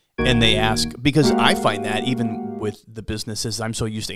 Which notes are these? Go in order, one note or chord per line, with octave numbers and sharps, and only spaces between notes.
A#1 D#3 A#3 F#4 G#6 D7
G#3 A#3 F#4 G4 F5 F#5